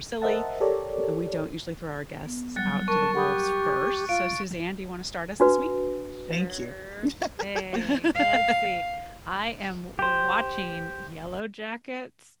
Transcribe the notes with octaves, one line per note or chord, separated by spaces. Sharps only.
A#4 C5 D#5 E5 F#5 A5
G4 A4 A#4 C#5 D5
B3
F#3 G3 F#6 A6 C#7
A#4 A5 C#6
G4 F#5 B5 D#6
F4 F5 D7
D4 F#4 B4
F5
G4 C5